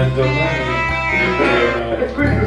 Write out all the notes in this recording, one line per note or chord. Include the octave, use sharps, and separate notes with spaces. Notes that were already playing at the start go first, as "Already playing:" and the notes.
D4
D#4
D#4
E4
E4
D#4
E4
C#4
C4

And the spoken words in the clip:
a domani, queste